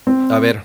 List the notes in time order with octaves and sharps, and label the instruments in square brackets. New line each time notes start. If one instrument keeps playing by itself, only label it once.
[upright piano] C4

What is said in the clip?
a ver.